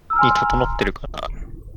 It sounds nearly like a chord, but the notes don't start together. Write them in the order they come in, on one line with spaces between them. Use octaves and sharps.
E6 A#5 F6 G#5 C6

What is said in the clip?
に整ってるから、